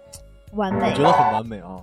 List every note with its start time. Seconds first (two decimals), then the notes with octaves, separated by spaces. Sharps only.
0.70 B1 G2
1.04 C#5 F#5 G5 A5 B5
1.18 A5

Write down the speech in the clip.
完美，我觉得很完美啊。